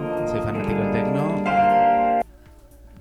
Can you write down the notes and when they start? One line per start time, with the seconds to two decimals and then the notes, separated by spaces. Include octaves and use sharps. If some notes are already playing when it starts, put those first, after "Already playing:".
Already playing: D3 F3 A#3 D#5
0.54 D3 G3 A#3 D4 G#4
1.46 A#3 D4 G4 C5 F5